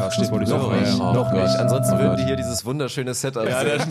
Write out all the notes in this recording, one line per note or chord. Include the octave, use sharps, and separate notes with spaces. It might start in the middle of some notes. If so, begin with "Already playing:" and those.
Already playing: A#2 E5
G3 B3
A#2
G3 B3
B2 F5
E5
G3 C4
E5
B2 D#5
G3 C4 E5
F2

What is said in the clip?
Ach, das stimmt, wollte ich Hörer sagen. nicht. Ja, ja. Oh Noch Gott. nicht. Ansonsten Oh würden Gott. die hier dieses wunderschöne Setup Ja, sehen.